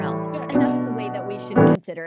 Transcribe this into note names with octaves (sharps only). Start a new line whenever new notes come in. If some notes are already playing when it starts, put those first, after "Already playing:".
Already playing: A2 E3 G3
B2 B3 D4
A2 E3 G3 B3 D4